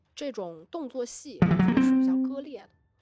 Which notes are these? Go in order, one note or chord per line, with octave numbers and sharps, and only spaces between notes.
F3
E3
F#3
A#3
C4